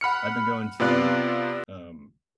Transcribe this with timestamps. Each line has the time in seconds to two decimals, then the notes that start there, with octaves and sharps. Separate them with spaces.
0.01 F#5 B5 F6 C#7
0.80 C3 B3 F4 D5 F#6